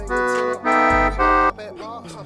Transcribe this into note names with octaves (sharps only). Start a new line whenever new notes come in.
B3 F#4 B4
B3 D#4 A4 E5 G5
D#4 G4 C5 F#5